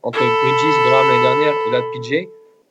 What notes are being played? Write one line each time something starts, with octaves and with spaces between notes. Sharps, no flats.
A4 B5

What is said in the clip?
Entre Bridges, Graham l'année dernière et là PJ.